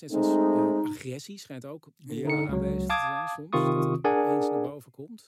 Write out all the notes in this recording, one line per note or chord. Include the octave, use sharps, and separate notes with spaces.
G#3 A3 C4 D#4
D3 D#4 C#7
C#2 F#3
F5 A5 D6 D#6 G#6
C3 D#3 C4 F4 C#6 D#6
D4 G#4 A#4 D5 F#5 G#5